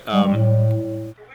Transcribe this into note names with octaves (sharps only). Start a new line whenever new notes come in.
G3
G3
A2